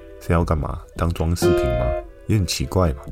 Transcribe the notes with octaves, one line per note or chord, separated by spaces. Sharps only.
F4 C5 D#5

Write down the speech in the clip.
是要干嘛？当装饰品吗？也很奇怪嘛。